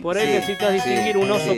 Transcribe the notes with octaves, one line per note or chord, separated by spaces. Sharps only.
F#3
C#5
F#3
B3
F#4
C3
D#3